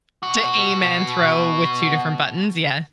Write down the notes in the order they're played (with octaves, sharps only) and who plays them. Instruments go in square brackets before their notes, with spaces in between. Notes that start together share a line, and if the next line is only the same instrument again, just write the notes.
[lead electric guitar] B2 F#4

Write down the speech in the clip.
To aim and throw with two different buttons. Yeah.